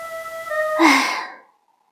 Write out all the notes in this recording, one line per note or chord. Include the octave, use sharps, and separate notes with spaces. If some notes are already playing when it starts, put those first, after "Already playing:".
Already playing: E5
D#5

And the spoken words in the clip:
：“唉，